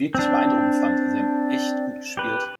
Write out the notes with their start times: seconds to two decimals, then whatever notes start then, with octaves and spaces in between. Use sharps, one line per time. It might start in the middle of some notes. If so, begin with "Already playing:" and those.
0.15 C4 D4
2.17 G4 B4